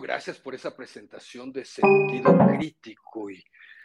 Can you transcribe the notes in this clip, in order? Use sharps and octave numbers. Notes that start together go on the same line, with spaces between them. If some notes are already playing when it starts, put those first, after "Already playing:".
D3 G3 G#3 G4 D#7
F3 G3 B3 C#4 C5
C#3 F#3 G3 A3 C#4